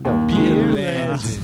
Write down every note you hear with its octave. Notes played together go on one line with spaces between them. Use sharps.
D#2
D#3 G#3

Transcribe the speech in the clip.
Não, Beerland. Beerland.